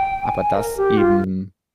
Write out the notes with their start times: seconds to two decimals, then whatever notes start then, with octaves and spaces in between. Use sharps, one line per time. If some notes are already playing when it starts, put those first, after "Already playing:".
Already playing: G5
0.25 G#5
0.55 A#4
0.77 G4
0.97 F4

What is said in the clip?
aber das eben